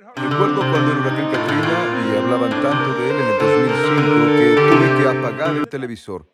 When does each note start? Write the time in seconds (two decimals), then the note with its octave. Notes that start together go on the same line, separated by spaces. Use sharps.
0.16 C3 D4
0.31 D3
0.45 C4
0.61 C3
0.75 C3 D4
1.04 D#4
1.34 A2 F4
1.48 A2
1.63 A#2 F4
1.93 C4
2.51 A2 D4
2.71 C3
2.80 A#4
3.10 C5
3.39 D3 A4
3.68 C3 A#4
3.84 D3
3.98 D3 A#4
4.27 A4
4.57 D3 G4
4.72 C3
5.45 D3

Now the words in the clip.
Recuerdo cuando el huracán Katrina, y hablaban tanto de él en el 2005, que tuve que apagar el televisor.